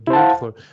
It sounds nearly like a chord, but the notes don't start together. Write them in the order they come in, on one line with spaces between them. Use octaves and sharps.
E4 C5 A5 F#5 F5